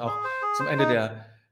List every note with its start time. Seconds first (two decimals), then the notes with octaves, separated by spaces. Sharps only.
0.07 G#4
0.24 C5
0.42 G#4
0.60 C5
0.78 D#4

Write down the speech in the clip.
auch zum Ende der